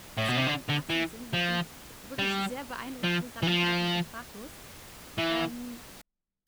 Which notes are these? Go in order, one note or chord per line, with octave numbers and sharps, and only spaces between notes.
A2
B2
C3
D3
D3
E3
F3
G3
F3
E3
F3
E3